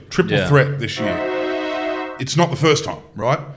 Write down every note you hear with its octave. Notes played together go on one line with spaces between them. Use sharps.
D#4 F#4 C5 E5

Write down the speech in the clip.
Triple Yeah. threat this year. It's not the first time, right?